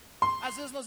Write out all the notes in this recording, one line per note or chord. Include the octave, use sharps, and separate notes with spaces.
C6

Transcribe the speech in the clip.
Às vezes nós